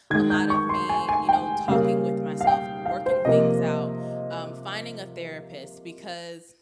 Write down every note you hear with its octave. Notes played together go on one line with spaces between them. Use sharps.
D#3 G#3 G#6
G6
C#6
C6
G#5
G#5
G5
C#3 G3 A#3 F5
F5
G5
F5
C5
C3 F3 A#3 D#5